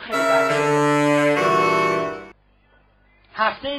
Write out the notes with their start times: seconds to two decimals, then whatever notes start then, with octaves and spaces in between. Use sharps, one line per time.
0.12 C#3 A#4 E5
0.49 D3
1.36 G2 A#2 E3 A3 F#4